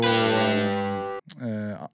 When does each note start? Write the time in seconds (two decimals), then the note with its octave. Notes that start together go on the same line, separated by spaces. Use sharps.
0.03 G4 B4